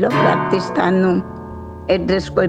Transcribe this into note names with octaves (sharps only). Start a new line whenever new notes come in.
B2 D3 F3 F#3 A3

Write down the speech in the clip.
લો પ્રાપ્તિ સ્થાનનું એડ્રેસ કોઈ